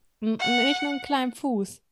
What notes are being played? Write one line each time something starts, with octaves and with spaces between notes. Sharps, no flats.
F#5